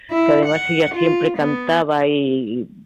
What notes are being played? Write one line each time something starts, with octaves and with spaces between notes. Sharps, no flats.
E4
F#5
F4
B3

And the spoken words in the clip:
que además ella siempre cantaba y